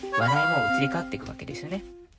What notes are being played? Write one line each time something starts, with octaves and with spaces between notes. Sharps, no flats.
C#5
F5
B5
F5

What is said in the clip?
話題も移り変わっていくわけですよね。